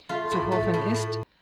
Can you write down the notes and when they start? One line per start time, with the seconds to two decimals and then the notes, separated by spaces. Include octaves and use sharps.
0.09 A3 F4
0.32 A2
0.52 A3
0.74 A2
0.94 A2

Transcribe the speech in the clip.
Zu hoffen ist,